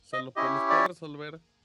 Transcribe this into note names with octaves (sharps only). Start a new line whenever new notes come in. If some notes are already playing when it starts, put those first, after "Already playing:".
D#5
C#4 E4 G4 D#5
D5